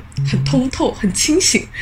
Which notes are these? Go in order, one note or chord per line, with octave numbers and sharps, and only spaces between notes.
C#3
C3
C#3
D#3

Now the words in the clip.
很通透、很清醒。